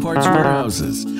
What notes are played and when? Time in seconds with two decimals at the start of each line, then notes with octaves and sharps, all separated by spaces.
0.16 C#3
0.25 F#3
0.35 D#3
0.44 C#3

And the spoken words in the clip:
parts warehouses.